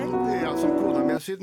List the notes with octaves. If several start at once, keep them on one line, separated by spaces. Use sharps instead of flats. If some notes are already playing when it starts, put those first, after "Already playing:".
Already playing: C2 C3 F#3 B3 F#4
F#4
E4
D4
C4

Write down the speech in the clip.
ja, som kona mi har sydd.